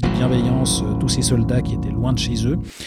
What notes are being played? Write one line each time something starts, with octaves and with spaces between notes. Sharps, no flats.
D#1 A1 D#2 F#3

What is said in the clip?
de bienveillance euh, tous ces soldats qui étaient loin de chez eux.